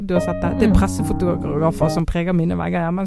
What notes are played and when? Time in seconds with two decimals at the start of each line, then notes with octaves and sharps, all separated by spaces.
0.16 F#2 D#5
0.44 F#2
0.71 F#2
0.98 D#3
1.27 F#2
1.55 G#3
1.81 D#3 D#5